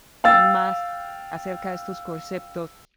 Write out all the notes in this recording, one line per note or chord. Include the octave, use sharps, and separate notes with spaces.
F5 G5 E6 A6